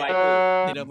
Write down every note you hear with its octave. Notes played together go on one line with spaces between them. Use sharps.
F#3